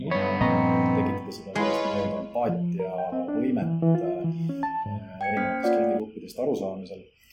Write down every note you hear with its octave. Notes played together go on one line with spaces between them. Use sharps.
G2 B3 C#5
A#2 F3 A#3 C4 D#5 A#5 C#6
G#3 E4 F4 B4 C#5
F3
A#4
G5
C4
D4
E3
E3
F4
E3
C#4
A5
G#2
G5 G#6 C#7
A#3 C#4 C5 F6 B6
A#3 F4 C#5 D5 F#5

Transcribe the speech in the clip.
-hmm. tekitada seda sellist nii-öelda empaatiavõimet äh, erinevatest kliendigruppidest arusaamisel.